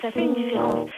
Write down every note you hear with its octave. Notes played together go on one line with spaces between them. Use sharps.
A#3 B3
D#2 A#2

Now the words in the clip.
Ça fait une différence.